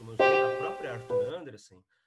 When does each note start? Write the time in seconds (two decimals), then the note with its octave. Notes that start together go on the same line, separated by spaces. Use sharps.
0.20 G4 C5
1.10 B4